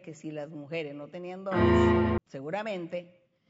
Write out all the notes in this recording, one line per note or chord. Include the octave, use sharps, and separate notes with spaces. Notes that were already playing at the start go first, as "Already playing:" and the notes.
E2 A2 F3